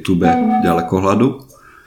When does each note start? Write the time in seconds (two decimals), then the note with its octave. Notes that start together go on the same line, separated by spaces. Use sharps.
0.23 B3 F#5
0.41 A3
0.50 F#5
0.59 B3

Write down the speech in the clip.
tube ďalekohľadu